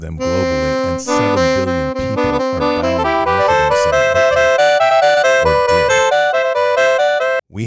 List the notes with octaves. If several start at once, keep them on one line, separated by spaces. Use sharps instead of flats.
C4
B3 D4
C4
C4
C4
B3 D4
B3
C4
B3 D4
C4 E4
A4
E4 G4
G4 B4
D5
A4 C5
B4 D5
C5 E5
C5 E5
D5
C5 E5
D5 F#5
E5 G5
E5
D5 F#5
F#5
C5 E5
B4 D5
B4 D5
A4 C5
D5 F#5
C5 E5
E5
B4 D5
C5 E5
D5 F#5
C5 E5